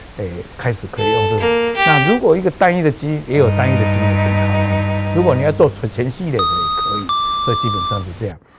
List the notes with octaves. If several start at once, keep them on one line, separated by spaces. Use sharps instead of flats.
A4
A#3
G4
G2 D#4
D#6
D6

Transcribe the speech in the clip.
诶、开始可以用这种。那如果一个单一的基因，也有单一的基因的检查方法。如果你要做全全系列的也可以。所以基本上是这样。